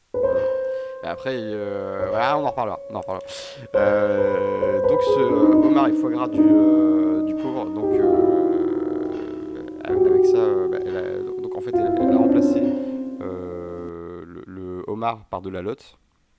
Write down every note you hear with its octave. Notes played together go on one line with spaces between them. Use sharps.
B4
C5
C#5
C5
B4
C5
B4
G#4
D4
D#4
D4
D4
D#4
G4
F#4
F4
E4
F#4
G4
F#4
F4
E4
C4
C#4
D4
C4